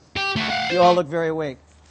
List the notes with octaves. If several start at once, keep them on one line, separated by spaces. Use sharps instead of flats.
G4
A3 F#4
F5 F#5
C5
A3